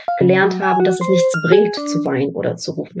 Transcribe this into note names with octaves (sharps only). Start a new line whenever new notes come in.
F5
C#3
F#3
G#5
F#4
C5
F6
G#4
D4